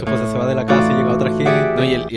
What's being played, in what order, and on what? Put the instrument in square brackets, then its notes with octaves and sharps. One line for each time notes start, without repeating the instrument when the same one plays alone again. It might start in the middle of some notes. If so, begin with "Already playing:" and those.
[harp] A2
E3 A3 D#4 F4 F#4 D5
G4 G#4 D5 E5 F#5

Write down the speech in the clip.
su esposa se va de la casa y llega otra gente. No, y el, y